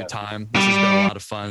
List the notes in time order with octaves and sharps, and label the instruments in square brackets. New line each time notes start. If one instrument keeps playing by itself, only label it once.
[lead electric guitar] G3